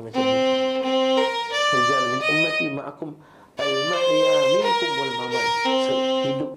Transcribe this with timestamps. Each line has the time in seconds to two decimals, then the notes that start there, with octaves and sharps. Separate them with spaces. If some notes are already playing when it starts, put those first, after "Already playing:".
0.14 C4
0.83 C4
1.17 A#4
1.52 D5
2.21 D#5
3.59 D5
3.93 C5
4.62 A#4
5.31 A#4
5.65 C4